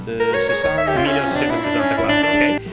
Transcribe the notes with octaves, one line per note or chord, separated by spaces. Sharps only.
A#4
C#5
C#5
C#5
E5
G4
F4
C#4
D4
E4
D4
C#4
E4
D4
D4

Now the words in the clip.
eh, 60 1864, ok?